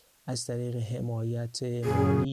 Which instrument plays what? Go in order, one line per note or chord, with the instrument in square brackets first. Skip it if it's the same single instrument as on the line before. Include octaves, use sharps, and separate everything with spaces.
[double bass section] F#2 C#3 [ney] G#4